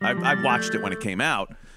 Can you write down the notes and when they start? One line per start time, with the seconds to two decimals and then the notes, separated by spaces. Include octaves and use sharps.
0.01 G3 A#6
0.17 F3
0.25 A6
0.33 G3
0.49 A3 G6